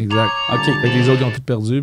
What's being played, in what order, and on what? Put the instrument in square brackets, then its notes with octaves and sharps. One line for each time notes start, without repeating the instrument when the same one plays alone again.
[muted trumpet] C#5 [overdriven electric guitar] A#5 [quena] D6
[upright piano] A#2 D3 G3 [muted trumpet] A5
[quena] F#4 [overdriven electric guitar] G#4 C5